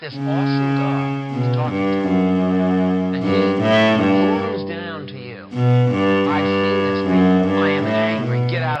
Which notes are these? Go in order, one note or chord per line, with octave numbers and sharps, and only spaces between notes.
C#3
B2
G2
F#2
G2
A2
G2
B2
G2
G2
F#2
G2
A2
B2